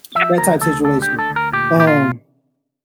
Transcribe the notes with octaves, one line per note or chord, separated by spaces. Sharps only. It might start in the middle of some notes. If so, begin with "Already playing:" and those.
F3 E5
D2 A#4
D2 A4
D3 A4
G4
D2
A4
D2
A#4
A#2 G4
A#2 G4
F4